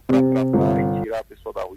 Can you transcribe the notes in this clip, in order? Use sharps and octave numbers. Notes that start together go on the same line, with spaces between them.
C3
G1